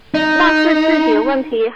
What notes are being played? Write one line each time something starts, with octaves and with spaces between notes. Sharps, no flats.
D#4